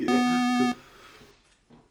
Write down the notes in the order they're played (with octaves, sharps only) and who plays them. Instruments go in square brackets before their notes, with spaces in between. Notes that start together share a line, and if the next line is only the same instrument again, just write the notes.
[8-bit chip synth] B3